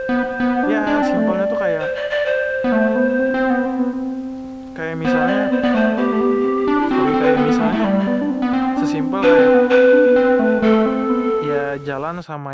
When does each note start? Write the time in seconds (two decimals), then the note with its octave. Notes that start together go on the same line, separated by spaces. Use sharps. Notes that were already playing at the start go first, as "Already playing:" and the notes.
Already playing: C5
0.09 B3
0.40 B3
0.63 D4
0.86 D4 D5
1.02 C4
1.17 A3
1.80 C5
1.95 D5
2.10 D5
2.26 C5
2.64 B3
2.72 A3
2.96 B3
3.19 C4
3.34 C4
3.50 B3
3.65 C4
3.79 B3
3.93 C4
5.05 B3 C5
5.28 C4 D5
5.51 B3 C5
5.63 B3 D5
5.74 A3 C5
5.97 B3 G4
6.13 A3
6.21 B3
6.44 C4
6.68 D4
6.81 E4
6.90 C4 F#4
7.06 A4
7.14 C4
7.22 B4
7.37 B3 A4
7.49 B3
7.60 A3 D4
7.72 A3 E4
7.83 G3 D5
7.99 D5
8.07 B3
8.21 D4
8.30 C4
8.42 B3
8.53 C4
8.77 D4
9.00 C4
9.23 D4 B4
9.39 C4
9.54 B3
9.70 C4 B4
9.93 D4
10.06 B3
10.16 C4
10.39 A3
10.62 A3 A4
10.86 C4
11.09 B3